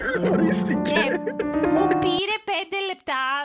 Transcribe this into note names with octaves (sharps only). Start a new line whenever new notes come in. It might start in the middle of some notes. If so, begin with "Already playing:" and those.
F3
F#3
G#3
A3
D4
D4
D#4
F4
F#4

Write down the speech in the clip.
χωρίστηκε. Και μου πήρε πέντε λεπτά